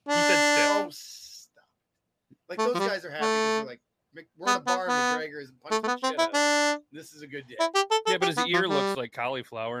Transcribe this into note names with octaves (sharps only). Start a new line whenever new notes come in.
D4
A3
F3
G3
A3
B3
B3
B3
A3
A3
B3
C4
E4
D4
E4
G4
A4
A4
G4
B3
F3
G3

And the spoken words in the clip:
He said stiff. Oh, stop! Like those guys are happy because they're like, we're in a bar and McGregor isn't punching the shit out of us. This is a good day. Yeah, but his ear looks like cauliflower.